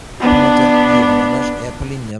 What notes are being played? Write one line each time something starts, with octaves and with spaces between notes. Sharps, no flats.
B3 D4